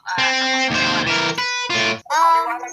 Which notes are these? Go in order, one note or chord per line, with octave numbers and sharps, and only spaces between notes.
C4
D#2 C5
E3 A#4
B4
A2 F4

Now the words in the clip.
Ah, tapos na po yung oras. Um,